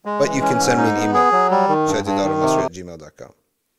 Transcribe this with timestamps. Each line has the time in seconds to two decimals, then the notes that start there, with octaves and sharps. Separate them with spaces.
0.05 G#3
0.23 E3
0.41 C#4
0.59 G#2
0.78 D#4
0.96 B3
1.14 G#4
1.32 F#3
1.51 G3
1.68 D#3
1.87 G2
2.05 G2
2.23 D#3
2.41 C3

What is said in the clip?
but you can send me an email, shadidarumasri at gmail.com.